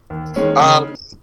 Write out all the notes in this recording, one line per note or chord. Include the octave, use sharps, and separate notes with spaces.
D#2
D#3 G#3 C#4
C#3